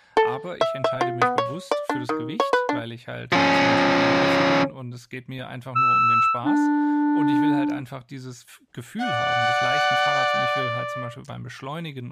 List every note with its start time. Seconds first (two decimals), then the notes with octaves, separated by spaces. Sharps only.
0.17 A4
0.61 E5
0.84 E5
1.01 F4
1.22 B3
1.38 C#5
1.71 D5
1.89 D4
2.09 D#3
2.40 C#5
2.53 B4
2.69 D4
3.32 F3 C#4
5.76 E6
6.45 D4
8.99 D5 F#5